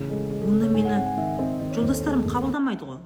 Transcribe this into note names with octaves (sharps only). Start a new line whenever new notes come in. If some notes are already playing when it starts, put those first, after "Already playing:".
Already playing: A2 C#3 E3
G#3 A4
G#3 G#4
A4
C#3 A4
C#5
G#2 G#5
F#5
C4 F#5
G#5
D#3 E5
C4 D#5
D#3 D#5
C#5
D#2 C5
A4
A3 G#4
D#2 A4